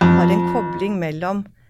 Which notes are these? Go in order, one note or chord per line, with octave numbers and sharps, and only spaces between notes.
F2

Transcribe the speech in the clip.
har en kobling mellom